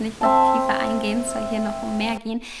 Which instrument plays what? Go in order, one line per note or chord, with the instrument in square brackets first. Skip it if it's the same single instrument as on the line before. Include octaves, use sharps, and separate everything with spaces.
[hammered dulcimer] C4 E5 A5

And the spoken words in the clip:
nicht noch tiefer eingehen, soll hier noch um mehr gehen,